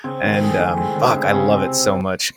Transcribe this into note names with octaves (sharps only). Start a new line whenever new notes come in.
C#3 C4
D#3
A3 E4 G#4
A3
G#3 C4
D3
C#3 E4 G#4
C#3
C3 C4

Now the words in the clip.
and um, fuck, I love it so much.